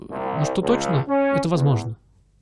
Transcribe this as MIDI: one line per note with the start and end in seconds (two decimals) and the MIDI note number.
0.11 0.55 36
0.61 1.00 37
1.08 1.40 61
1.53 1.84 40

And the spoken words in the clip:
но что точно, это возможно.